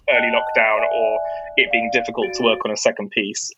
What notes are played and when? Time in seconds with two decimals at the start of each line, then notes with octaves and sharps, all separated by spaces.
0.11 D#5 F#5 G5 A5 F#6
0.76 D5 E5 G#5
1.67 D5 F5
2.21 F#4 A6 D7